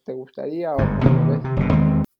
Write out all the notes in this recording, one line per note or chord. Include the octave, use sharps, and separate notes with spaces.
G1 G#2
B2 D#3 E3 A#3
C3
F#1 B2
E2 D#3 G#3 C4